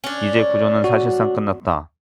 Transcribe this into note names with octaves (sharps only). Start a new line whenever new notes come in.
C#4 D4
F#4